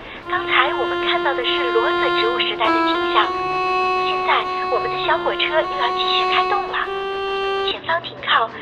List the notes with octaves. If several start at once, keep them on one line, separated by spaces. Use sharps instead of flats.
F4
F4
E4
F4
F#4
F#4
F4
F#4
G4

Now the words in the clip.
刚才我们看到的是裸子植物时代的景象。现在，我们的小火车又要继续开动了。前方停靠，